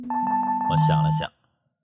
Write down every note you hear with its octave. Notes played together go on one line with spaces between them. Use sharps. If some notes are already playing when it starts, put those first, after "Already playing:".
Already playing: B3
A5
G3 A5
A5
A5
D#3
A5